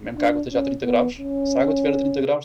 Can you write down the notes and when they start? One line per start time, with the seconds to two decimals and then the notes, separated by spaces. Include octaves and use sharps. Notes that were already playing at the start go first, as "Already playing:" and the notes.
0.18 D4
0.52 C#4
0.85 B3
1.18 C#4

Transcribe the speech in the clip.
Mesmo que a água esteja a 30 graus, se a água estiver a 30 graus,